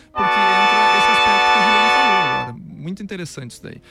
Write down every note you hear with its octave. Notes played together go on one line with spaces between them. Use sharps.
B3 F#4 A4 D5 A5